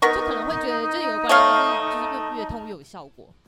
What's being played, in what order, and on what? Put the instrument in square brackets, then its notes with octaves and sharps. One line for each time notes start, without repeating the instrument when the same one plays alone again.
[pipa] B3 A#4 C#6 [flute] D#4
[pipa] A3 C#5 F5